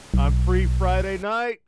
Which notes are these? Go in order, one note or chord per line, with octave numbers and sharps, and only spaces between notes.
B1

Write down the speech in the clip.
I'm free Friday night.